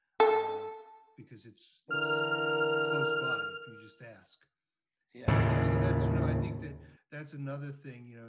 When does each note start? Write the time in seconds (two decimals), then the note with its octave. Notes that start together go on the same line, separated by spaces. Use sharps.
0.20 A4
1.91 D3 E3 A#4 F6
5.28 D#2 A2 C#3